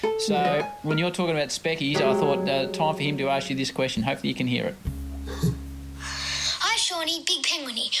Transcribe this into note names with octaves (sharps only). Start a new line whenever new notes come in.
A4
D#5
G#5
A#4
F#3 G#3 G4
C#2 C#3